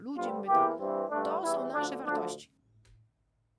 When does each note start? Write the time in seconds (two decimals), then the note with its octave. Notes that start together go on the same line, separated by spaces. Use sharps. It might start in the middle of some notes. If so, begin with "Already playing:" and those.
0.15 G2 D3 G3 C4 F4
0.46 E2 E3 A#3 G4
0.78 G2 E3 G3 C4
1.10 G2 D3 A3 D4
1.42 E2 E3 G3 E4
1.73 D2 D3 F3 D4
2.06 D2 D3 F3 D4